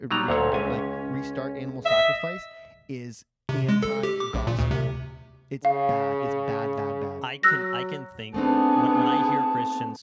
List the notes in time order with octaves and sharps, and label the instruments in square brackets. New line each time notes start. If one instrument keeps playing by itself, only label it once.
[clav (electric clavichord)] F#3 G3 A#5 [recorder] D#4
[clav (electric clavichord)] D2 A#2 C#5 [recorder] A4
[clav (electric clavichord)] C#2 G#5 [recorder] C#4
[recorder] D#5 [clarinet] E5
[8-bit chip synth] C3
G#3
A4
G4
D6
A#1
A#2
D2
C3
[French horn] C#3 [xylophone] F5
[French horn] F#3 [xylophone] E6 F#6 A#6
[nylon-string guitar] A3 C4 D#4 [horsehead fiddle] B3 G#4 [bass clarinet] D4 [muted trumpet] A5